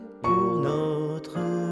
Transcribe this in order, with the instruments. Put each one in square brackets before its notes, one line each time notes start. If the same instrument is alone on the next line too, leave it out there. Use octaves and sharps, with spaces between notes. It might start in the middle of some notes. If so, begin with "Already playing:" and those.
[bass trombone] A#2 [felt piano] C#6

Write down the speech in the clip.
pour notre